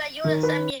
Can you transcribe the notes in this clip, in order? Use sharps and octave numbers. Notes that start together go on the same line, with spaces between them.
D#3 A#4
B4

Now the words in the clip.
ayudes a mi